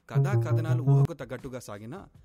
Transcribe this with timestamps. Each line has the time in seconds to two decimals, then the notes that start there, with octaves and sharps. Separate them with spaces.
0.15 C#3
0.32 A#2
0.50 A#2
0.68 B2
0.86 C#3